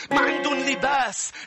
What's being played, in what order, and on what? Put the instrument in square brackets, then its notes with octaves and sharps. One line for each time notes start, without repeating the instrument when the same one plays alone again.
[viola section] F3 C5 [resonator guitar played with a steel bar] C#4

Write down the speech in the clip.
ما عندهم لباس.